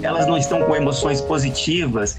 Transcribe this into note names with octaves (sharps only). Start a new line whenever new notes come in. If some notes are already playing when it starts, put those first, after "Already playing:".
Already playing: F2 D#3 G#3
C#5 F5
C#5
A#4 D#5
G#4 C#5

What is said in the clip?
Elas não estão com emoções positivas.